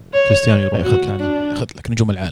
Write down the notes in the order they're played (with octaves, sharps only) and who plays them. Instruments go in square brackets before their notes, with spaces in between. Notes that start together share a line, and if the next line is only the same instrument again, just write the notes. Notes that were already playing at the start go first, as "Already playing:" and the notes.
[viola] C#5
F#4
D4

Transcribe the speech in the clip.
كريستيانو يروح يأخذ مكانه. لك يأخذ لك نجوم العالم.